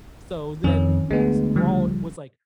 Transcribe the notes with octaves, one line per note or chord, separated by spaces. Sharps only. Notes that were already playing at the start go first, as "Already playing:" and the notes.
F2 D#3 C#4
D2 G#3 B3
C#3 F3 G3